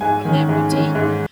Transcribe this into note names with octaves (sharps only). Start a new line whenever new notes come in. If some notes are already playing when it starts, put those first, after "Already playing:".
G#2 G#5
D#3 C#4
G#2
D#3 C#4
G#2